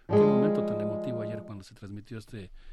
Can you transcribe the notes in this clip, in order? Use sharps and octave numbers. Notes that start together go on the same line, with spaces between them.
F3 G3 G#3